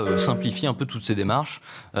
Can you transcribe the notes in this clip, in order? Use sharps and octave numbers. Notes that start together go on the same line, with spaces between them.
F#3 F#4 G#4 A#4 D5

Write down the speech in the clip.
euh, simplifier un peu toutes ces démarches